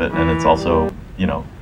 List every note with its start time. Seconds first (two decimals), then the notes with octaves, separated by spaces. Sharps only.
0.12 E3
0.57 G3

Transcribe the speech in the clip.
it. And it's also, you know,